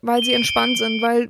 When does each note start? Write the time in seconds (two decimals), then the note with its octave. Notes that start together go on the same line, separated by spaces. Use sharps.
0.17 G7
0.22 D#7
0.27 G7
0.32 C#7
0.38 D7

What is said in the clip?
weil sie entspannt sind, weil